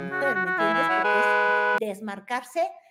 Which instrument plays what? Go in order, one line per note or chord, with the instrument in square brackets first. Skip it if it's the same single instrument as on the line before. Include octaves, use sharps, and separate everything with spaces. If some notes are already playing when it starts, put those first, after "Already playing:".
Already playing: [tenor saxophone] C#3
[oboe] F#4
F#4
F#4
F#4
[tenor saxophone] E3 [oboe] E4
[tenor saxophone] E3
F#3
[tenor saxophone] G#3 [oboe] B4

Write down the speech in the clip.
mujer, ¿me entiendes? Porque es desmarcarse